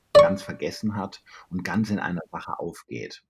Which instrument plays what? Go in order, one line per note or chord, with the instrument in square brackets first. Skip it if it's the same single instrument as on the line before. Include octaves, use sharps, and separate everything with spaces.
[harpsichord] D5 C#6